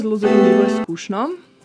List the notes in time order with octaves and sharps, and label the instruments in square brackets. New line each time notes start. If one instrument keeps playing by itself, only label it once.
[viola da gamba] A3 [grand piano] B3 G4 G#4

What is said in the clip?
zelo zanimivo izkušnjo.